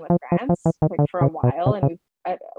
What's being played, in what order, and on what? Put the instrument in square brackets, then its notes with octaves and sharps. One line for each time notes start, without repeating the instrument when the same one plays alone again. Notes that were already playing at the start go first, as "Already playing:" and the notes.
[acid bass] F3
F3
F3
E3
D#3
D3
C#3
B2
C3
C#3